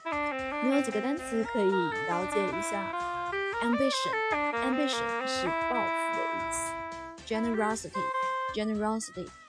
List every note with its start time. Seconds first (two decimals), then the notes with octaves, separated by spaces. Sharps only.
0.06 E4
0.12 D4
0.32 C4
0.52 D4
0.71 C4
0.92 C4
1.18 C4
1.45 A#4
1.72 A#4
1.92 A4
2.12 D4
2.32 D4
2.52 E4
2.93 F4
3.32 G4
3.53 A#4
3.73 D5
3.93 C5
4.13 A4
4.33 D4
4.53 A#3
4.73 C4
4.93 A#3
5.20 C4
5.46 E4
5.74 E4
7.34 E4
7.54 G4
7.95 C5
8.14 C5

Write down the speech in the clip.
我们有几个单词可以了解一下：ambition，ambition 是抱负的意思；generosity，generosity。